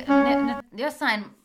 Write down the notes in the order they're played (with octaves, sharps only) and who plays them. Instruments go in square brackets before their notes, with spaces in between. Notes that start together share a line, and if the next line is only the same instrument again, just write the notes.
[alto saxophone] C#4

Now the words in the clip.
ne, ne, jossain